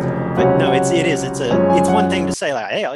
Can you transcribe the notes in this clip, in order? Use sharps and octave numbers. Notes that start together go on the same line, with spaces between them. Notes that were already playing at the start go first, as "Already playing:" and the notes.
Already playing: F1 F2 C#3 F#3
C#2 C3 F#3 C#4 F#5
F#5
F#2 F3 G#3 C#4
G#5
F#5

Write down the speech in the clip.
But no, it's it is it's a it's one thing to say like, hey, all